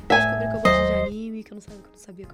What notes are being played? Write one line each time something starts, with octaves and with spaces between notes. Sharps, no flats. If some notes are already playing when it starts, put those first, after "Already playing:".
A2 E5 G#5
D#2 F#3 C5 D#5